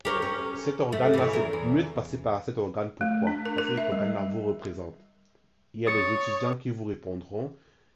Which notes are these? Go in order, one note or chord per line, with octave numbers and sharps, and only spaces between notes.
G4 A#4 C#5
C#4
A3
C#3 E3
E2 A#4
E2
A3
D4
A#4
A#4
E5
G3
C#5 D#6 A6 C#7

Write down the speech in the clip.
Cet organe-là, c'est mieux de passer par cet organe. Pourquoi? Parce que cet organe-là vous représente. Il y a des étudiants qui vous répondront